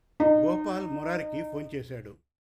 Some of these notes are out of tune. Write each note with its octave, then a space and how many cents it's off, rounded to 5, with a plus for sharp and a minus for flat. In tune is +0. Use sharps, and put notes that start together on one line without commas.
D#4 -25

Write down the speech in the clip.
గోపాల్ మురారికి ఫోన్ చేశాడు.